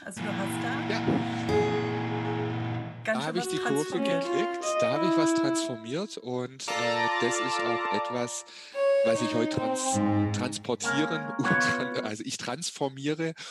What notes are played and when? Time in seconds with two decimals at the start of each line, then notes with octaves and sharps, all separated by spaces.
0.17 A#2 E3
1.49 G#4
3.42 F#4
3.94 C#4
4.25 F4
4.62 D#5
4.93 E4
6.68 F4 A4 D5 A5 A#5 D6
8.74 C#5
9.17 D#4
9.54 C4
9.93 G#2
10.82 G#3 A#3 C#4 A#4
11.44 B3 F4 B4 C#5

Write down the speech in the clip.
Also du hast da. Ja. da habe ich die Kurve gekriegt, da habe ich was transformiert und äh, das ist auch etwas, was ich heute trans transportieren und also ich transformiere